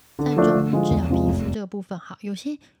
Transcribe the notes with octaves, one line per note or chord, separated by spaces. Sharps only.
D3
F3 A3 D4
D3
F3 G#3
E2
C3 F3 G#3
F1